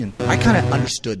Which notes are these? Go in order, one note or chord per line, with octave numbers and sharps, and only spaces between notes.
G2 B2